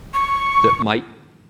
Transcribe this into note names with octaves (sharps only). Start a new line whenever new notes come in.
C#6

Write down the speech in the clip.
that might